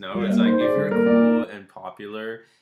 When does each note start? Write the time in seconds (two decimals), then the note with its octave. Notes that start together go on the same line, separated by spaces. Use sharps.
0.15 G3
0.30 A#3
0.46 D#4 C5
0.61 G#4 D5
0.77 G3
0.91 A#3 A#4
1.06 A#3 D5
1.22 D#4